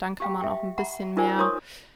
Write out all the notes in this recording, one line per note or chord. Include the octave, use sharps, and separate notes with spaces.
G4 F5 G5
E5 G5
F#5 A#5 B5
D#4 F4 A#4 C5 D5 G#5
D#4 A#4 C#5 C6 C#6 D#6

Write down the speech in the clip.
dann kann man auch ein bisschen mehr